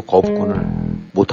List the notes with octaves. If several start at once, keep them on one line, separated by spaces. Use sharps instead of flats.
G#3
E1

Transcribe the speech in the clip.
거부권을 못